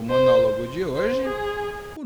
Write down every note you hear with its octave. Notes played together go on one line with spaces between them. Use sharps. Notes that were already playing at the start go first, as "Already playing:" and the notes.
C5
C5
G#4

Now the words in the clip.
monólogo de hoje, o